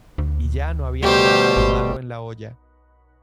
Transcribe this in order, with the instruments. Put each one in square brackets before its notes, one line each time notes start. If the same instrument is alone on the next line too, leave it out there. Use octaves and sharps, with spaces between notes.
[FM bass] D2
[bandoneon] B2 G3 A3 [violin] G4 C5
[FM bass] G#1